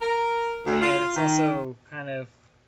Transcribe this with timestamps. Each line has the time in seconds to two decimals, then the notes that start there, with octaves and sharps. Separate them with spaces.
0.02 A#4
0.65 D2
0.81 F4
1.16 D#3